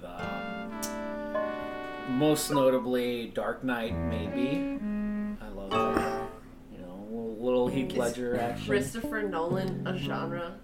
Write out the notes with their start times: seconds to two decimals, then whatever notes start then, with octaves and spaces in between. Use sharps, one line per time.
0.19 G3 A3 F5
0.71 D4 E4
1.35 F#4 D#5 C6
2.50 A4 C5 B5
3.87 E2
4.29 C#4
4.79 G#3
5.71 A#1 A2 G4 A4 C#5 C#6 D#6 E7
7.66 D2 F#3
8.33 A2 C3
8.50 G#1
9.04 D4
9.50 C#3 F#3 G#3 B3
10.02 C#3 G#3